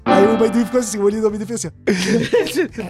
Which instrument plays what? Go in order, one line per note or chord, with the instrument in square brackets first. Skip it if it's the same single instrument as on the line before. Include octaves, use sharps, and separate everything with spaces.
[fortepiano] A#2 C4 D4